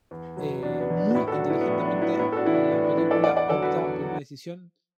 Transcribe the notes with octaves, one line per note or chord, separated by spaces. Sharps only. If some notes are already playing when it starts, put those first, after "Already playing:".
E2
B2 F#3
E2 D4
B3
B2 F#3
D4
F#4
A2 B3 E4
A4
D4 F#4
F#3
B3 E4
B3
A2 D4
B3
D4
F#3
B3 E4
D4
A2 B3 E4
A4
D4 F#4
E3 E4
D4
A2 B3
D4
E3 D4
A4 D5
E2 D5 F#5
D5 F#5
D3 F#3 A4 D5
F#4 B4
E2
F#3